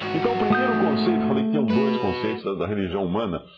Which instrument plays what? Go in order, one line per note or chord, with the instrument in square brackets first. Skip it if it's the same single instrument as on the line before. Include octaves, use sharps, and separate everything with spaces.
[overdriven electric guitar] G#2 F#4
[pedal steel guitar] A3 D#6 G6
[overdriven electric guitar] F#4 B4